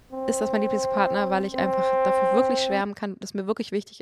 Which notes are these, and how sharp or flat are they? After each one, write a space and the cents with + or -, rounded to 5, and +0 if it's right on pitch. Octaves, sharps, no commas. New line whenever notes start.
C4 +10
C4 +10